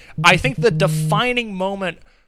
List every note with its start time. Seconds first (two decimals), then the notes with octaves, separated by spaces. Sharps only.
0.18 D#3
0.31 D#3
0.45 D3
0.58 D#3
0.71 D#3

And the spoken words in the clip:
I think the defining moment